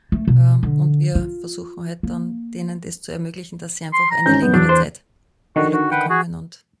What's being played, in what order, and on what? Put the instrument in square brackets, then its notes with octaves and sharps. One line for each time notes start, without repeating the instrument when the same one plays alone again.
[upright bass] A3
B2
D3
F4
A#3
[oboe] C6
A#5
[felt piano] G#1 C#4 G6
F#2 B3
[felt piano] E2 [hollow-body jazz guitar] F#3 [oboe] D4
[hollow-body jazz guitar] C5
[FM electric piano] D3 D#3 [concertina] F#4
[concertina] F#4
B4 F#5 G5
F#4 G#4